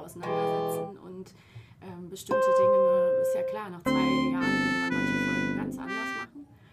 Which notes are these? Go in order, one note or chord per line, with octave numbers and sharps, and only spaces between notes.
B2 E3 G#3 G4 D#5
C5
D2 C4 C6
G1 A4
G1 B4
G4